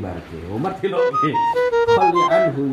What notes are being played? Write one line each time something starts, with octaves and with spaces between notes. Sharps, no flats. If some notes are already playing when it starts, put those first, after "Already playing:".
B4
D#6
A#5
B4
A#4
A#4
G#5
C6
E5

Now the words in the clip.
bake. Umar dilokke. Khalli anhu